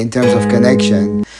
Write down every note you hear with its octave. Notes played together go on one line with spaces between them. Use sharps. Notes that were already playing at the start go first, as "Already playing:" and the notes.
G#2 G#3 B4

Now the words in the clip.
in terms of connection.